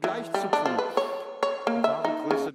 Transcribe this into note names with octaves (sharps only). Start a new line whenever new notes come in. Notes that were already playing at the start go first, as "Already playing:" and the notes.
E3
G3
D4
F3
B4
C#5
C#5
A#3
E5
D#4
C#3